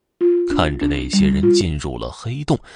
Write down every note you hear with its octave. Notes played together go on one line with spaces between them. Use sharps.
F4
D4
D4
G3
F4